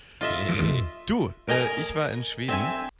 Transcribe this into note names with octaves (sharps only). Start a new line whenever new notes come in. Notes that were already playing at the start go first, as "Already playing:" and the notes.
F4 D#5 E5
A#4 D#5 G#5 A#5
C4 E5 G#5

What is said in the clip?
Hey. Du, äh, ich war in Schweden.